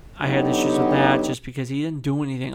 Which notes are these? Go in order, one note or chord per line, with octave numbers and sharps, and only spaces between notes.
D3 F#3 B3 D#4 G4